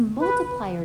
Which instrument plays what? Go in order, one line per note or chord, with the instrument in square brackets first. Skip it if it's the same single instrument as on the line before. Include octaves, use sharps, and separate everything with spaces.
[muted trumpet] B4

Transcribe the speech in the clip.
multiply our